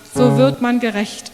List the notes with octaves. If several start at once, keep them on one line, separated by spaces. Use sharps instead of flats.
C#3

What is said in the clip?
so wird man gerecht.